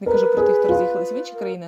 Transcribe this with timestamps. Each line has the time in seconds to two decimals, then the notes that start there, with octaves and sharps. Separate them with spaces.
0.06 A#4 B4
0.37 G#4
0.69 F4
1.33 A#4